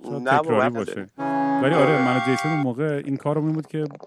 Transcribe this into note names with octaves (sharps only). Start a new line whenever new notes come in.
C#3 E3 C#4
G4 F5 C#6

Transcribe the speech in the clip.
تکراری باشه. ولی آره, آره. من و جیسن اون موقع این کار رو بود که